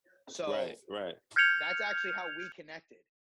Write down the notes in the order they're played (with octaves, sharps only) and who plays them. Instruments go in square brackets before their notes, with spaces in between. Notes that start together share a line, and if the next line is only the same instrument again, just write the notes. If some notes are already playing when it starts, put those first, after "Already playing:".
[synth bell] F6 G6 G#6 C#7 F7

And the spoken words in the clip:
So, right, right. That's actually how we connected.